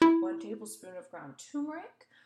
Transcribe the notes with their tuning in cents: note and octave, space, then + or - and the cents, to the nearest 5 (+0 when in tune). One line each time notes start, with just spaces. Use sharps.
E4 +5